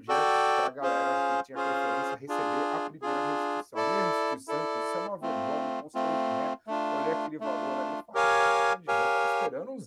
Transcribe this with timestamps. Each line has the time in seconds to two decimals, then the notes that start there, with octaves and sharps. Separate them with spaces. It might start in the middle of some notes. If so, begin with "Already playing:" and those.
0.08 F#4 A4 D5 G5
0.82 C#4 F4 G#4 C5 F5
1.55 C#4 F4 G#4 C5 F5
2.28 D4 F4 G#4
3.02 D4 F4 G#4
3.75 E4 A4 D5
4.48 E4 A4 D5
5.21 A3 C4 F4
5.95 A3 C4 F4
6.67 A3 D4 F4
7.41 A3 D4 F4
8.14 G4 A#4 C#5 F5 G#5
8.87 G4 A#4 C#5 F5 G#5